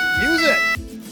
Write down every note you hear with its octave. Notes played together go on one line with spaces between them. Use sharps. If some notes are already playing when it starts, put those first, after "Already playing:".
Already playing: F#5
E5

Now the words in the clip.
use it.